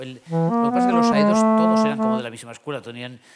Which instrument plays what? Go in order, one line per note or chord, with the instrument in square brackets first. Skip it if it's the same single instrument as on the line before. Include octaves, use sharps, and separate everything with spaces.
[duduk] E3
A#3
B3
A#3
G#3
A3
A3